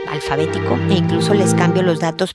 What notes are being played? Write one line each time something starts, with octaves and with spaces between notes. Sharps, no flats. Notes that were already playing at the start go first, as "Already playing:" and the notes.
Already playing: G4 A#4
G2 E3
A2 E3 G4 A#4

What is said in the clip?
alfabético e incluso les cambio los datos